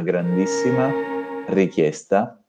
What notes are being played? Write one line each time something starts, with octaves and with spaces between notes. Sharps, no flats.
C#4 A#4